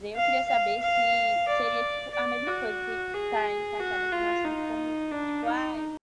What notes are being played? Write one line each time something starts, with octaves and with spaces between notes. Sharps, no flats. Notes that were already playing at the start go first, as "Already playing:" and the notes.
F5
F5
F5
D5
D5
F#4
G#4
F#4
F4
D#4
D4
D#4